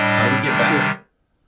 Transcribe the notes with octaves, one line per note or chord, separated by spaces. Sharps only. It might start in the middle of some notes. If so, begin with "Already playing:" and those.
Already playing: A2 G3 D4 D#5
C3 D#3 G3 D4 G5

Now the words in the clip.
How do we get better?